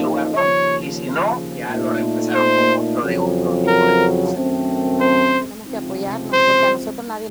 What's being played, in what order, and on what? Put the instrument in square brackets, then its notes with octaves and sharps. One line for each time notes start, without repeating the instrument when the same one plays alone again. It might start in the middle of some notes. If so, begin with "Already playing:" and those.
Already playing: [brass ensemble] A1 A2 F3 A#3 D#4
[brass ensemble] D#2 C#3 F3 [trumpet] C#5
[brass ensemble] A#2 A3 D#4
[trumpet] C5
[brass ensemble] F2 C#3 F#3
[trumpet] A#4
[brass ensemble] F#2 D#3 A3 C4
[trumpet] C5
[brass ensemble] C#2 C3 F3 C4
[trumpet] C5